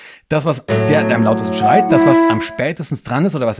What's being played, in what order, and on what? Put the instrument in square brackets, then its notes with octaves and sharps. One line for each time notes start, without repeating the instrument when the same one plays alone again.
[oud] A2 F#3 A3
[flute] F#5
E4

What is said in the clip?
Das, was der, der am lautesten schreit, das, was am spätesten dran ist oder was